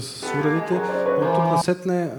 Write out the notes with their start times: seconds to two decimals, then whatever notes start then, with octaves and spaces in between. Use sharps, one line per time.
0.22 B3 G4 A4
0.39 A#3
0.56 G#3
0.72 F#3 G#4 A#4
0.89 C5 D5
1.06 B4 C#5
1.22 E3 A#4 C5
1.39 E3